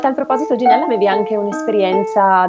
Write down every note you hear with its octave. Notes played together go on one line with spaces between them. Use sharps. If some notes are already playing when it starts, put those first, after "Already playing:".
Already playing: D#4
A4
F#5
D#4 F5 A5
A4
D#4
A4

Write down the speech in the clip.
tal proposito, Ginella, avevi anche un'esperienza